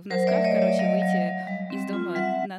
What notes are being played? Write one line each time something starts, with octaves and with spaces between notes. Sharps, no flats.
F#3 A#4 C5
D5 E5
A3
C#5 D#5
F#3
D5 E5
F#3 D#5 F5
F#3
F#3
G3
C4
F4
G3 E5 F#5